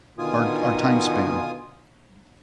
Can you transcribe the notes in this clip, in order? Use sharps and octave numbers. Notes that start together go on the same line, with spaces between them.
B2 D3 D#3 F4 G#5 D#6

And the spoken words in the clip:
our, our time span.